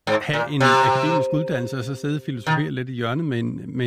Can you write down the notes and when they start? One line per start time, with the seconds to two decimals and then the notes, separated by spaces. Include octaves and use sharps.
0.07 G#2
0.33 A#2
0.60 C3
2.47 D#3